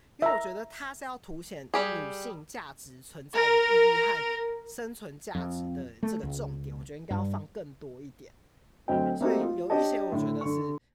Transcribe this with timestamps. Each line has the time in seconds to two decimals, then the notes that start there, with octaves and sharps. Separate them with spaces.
0.22 E5 A#5
1.74 G3 G4 G#4
3.34 A#4
5.35 F2
6.03 A3
6.23 C#2
7.10 G2
8.88 D2 F#3 C4 D#5 G5
9.21 A3 A#3 C4 D#4 F#4 G4
9.41 F4
9.70 D4 G4 C#5 D#5 A5
10.12 A2 D3
10.41 D3 C#6